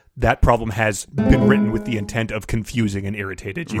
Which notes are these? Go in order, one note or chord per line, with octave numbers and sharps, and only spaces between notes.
A3
C4
E4
G#3